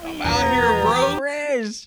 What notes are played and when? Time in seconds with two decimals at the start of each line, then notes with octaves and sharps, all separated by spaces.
0.24 E2 B2 F3 B3 A#5
0.85 G4